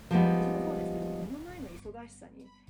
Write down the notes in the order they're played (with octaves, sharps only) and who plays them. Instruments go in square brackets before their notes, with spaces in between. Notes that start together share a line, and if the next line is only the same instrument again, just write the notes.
[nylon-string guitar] F3 G3 G#3 A#3 B3 D#4